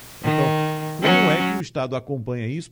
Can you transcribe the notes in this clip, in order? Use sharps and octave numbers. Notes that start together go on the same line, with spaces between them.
D#3
F#3 C#4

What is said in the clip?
Então, como é que o Estado acompanha isso?